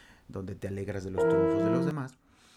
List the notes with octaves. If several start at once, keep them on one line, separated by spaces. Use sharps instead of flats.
E3 E4 A#4
F3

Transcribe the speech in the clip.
donde te alegras de los triunfos de los demás.